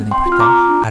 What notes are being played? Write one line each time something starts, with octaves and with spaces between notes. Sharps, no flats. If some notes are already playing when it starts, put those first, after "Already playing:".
Already playing: C4
G5 C6
F4
F6
A#5 D6
D4